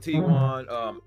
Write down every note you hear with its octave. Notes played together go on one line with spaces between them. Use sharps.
D#3
F#3
E3
C3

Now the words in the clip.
Tiguan. Um,